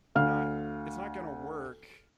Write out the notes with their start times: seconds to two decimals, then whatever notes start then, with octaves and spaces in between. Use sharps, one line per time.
0.15 D2 F5 F6